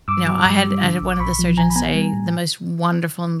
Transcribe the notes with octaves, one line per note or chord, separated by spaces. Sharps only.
G2 D6 E6
F#3
G2
G3
D3
A1
D6
A#1 B5 C#6
F3
A#1 G#5 A#5
B5
B3 G#5 A#5
G3
A2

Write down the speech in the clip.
You know, I had I had one of the surgeons say the most wonderful and